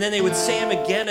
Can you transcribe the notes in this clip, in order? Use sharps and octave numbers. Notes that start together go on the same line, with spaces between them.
A3
F3
E4
F4
E4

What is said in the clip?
then they would say them again